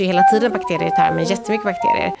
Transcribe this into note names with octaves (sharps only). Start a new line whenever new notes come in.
G5
C#4
F#4
B5
G4
G5
C5
A#3
G#4
F5
A#5
G4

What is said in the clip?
ju hela tiden bakterier i tarmen, jättemycket bakterier